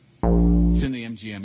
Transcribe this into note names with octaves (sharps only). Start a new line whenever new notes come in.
A#1